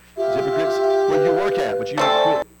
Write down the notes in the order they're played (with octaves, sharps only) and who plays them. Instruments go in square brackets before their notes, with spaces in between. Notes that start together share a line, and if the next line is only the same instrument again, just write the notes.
[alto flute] F4 [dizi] G4 [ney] E5
[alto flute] B4 [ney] F5
[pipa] A3 C4 A4 [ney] D5 [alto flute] G#5